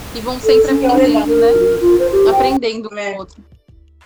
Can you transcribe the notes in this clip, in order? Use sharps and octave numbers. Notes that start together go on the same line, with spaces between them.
A4
C#4
D4
A#4
F4
C5
G4
G5